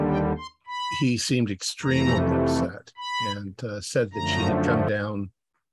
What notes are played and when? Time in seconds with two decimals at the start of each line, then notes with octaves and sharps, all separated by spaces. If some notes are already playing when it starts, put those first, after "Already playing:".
Already playing: D#2 D3 G3
0.09 G5
0.38 C6
0.67 B5
1.82 F2 C3 E3 A3 A#5
2.97 B5
4.13 F#2 D3 F3 A3 A#5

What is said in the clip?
he seemed extremely upset and uh, said that she had come down